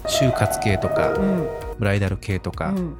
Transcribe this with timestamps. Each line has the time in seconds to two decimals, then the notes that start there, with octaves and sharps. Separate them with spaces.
0.05 D#5
0.15 E5
0.33 F#5
0.51 F#5
0.69 E5
0.83 D#5
0.97 A#4
1.10 A#4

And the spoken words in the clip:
就活系とか、うん。ブライダル系とか、うん。